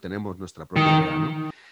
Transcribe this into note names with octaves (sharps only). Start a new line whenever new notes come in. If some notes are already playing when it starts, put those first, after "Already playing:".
D#3